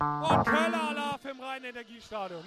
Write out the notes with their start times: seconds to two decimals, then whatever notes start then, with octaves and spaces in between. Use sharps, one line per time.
0.01 D3
0.30 F#2 A#2 D3
0.47 A3 A#3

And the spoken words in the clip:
und Kölle Alaf im reinen Energiestadion.